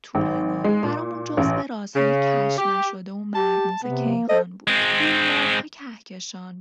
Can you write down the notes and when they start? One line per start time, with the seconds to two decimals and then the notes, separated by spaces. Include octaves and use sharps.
0.15 G#1
0.64 G#3
0.83 A#2
1.37 A1
1.96 C#3
2.58 G4
3.35 G4 A5
3.83 C3 B3
4.00 A#3
4.29 A4 C5 D#5
4.67 G#3 C4